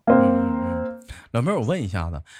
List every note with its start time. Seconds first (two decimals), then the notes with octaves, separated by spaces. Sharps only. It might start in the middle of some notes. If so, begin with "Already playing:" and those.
0.07 A#3 C4